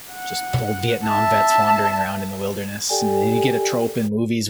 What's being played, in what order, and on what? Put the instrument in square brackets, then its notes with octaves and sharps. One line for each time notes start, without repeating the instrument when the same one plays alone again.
[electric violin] F#5
E5 A5
[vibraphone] G4 A4 D5 G5 G#5